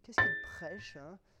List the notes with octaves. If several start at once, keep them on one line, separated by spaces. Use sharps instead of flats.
A6